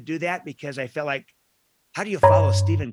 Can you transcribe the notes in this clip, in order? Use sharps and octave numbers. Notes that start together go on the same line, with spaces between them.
G2 C#5 A#5 B5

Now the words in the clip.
do that because I felt like, how do you follow Stephen